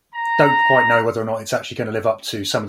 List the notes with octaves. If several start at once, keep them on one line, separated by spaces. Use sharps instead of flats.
A#5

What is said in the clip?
Don't quite know whether or not it's actually going to live up to some of